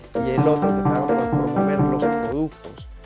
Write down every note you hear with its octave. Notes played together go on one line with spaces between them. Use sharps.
A#3
D3
G3
D3
A#3
D3
G3
D3
A#3